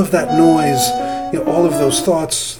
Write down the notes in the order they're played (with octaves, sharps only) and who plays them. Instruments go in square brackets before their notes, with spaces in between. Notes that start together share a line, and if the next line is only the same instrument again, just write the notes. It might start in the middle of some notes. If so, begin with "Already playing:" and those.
Already playing: [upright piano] B3
B3
[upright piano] A#3 [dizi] F#5
[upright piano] B3
C#4
D#4
D4
D#4
[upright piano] E4 [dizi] E5
[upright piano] F4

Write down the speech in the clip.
of that noise, you know, all of those thoughts,